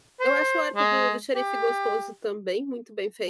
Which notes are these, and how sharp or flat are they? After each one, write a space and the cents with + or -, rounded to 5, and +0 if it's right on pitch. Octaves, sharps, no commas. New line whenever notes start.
C5 +20
G#3 +15
G4 +20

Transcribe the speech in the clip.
Eu acho o arco do, do xerife gostoso também, muito bem feito.